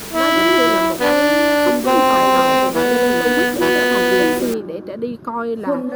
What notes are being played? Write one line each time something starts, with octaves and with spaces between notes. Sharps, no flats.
E4
B3 D4
C4
E3 B3
E3 B3